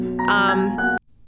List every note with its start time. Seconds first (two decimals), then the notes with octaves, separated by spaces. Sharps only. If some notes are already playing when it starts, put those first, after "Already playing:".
Already playing: B1
0.19 A#5 A#6
0.34 F#3
0.48 G#5 G#6
0.77 A#3 F#5 F#6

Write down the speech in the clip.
um,